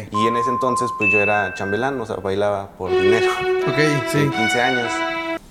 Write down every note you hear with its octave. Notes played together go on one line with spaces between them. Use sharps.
C6
E7
G6
F#4
E4
F#5
E4